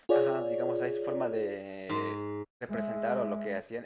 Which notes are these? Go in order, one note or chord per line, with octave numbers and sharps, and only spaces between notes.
F4 G#4 C#5 D5
G#2
G#3 E5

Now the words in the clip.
Ajá, digamos, hay su forma de representar o lo que hacían.